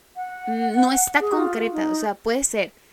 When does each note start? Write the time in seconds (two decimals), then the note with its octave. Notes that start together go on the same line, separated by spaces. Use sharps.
0.16 F#5
1.20 G#4
1.32 F#4
1.37 F4
1.72 D#4